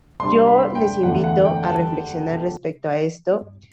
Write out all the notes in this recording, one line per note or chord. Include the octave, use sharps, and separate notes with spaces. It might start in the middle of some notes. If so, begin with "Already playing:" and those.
C3 G3 D4 C6
B5
G5
E2 D3 A3 F#5
F#5
G5
A5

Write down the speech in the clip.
yo les invito a reflexionar respecto a esto.